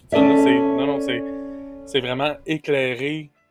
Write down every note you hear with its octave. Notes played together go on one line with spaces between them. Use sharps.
C#4 A4 D5 E5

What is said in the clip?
tout ça. Là, c'est, non, non, c'est, c'est vraiment éclairé.